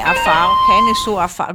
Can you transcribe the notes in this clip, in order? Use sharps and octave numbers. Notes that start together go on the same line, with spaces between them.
C5
A#5
D#5
C6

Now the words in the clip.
Erfahrung, keine so erfahr